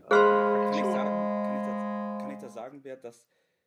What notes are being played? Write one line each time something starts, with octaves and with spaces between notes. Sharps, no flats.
G#3 G#4 C5 F5 B5 C6 F6 F#6